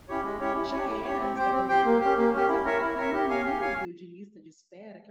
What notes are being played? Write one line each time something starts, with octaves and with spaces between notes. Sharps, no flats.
C#4 E4 G4 C#5
G#3
C#4 E4 G4 C#5
E4
G4 C#5
E4
G4 C#5
C4
G4 C5 G5
C4
G4 C5 G5
A#3
C#4 G4
A#3
C#4 G4
E4
A#4 C#5 E5
E4
A#4 C#5 E5
G4
C#5 F5 G#5
G4
C#5 F5 G#5